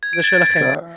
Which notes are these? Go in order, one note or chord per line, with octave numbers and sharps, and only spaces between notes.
G#6
D7
A6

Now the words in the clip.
זה שלכם.